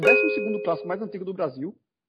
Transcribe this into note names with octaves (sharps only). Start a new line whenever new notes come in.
G#4 C5 D#7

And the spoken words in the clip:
12 clássico mais antigo do Brasil.